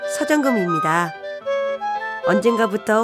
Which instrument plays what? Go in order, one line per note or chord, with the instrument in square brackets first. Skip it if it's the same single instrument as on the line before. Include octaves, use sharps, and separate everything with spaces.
[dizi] D5
E5
D#6
G5
D5
C#5
G#5
A5
C5
C6